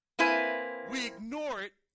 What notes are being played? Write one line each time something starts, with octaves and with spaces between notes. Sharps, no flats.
A#3 C4 E4 B4 G#5